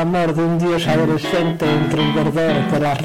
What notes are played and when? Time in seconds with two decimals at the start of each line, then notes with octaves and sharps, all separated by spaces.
0.85 C#3 G3 A#3
1.23 D#4 E4 F#4 G#4 C#5 F5
1.63 C2 B3 E4 F5 G#5
1.99 A3 B3 A4 G5 B5 C6
2.48 F3 G3 A3 F#4 G4 B4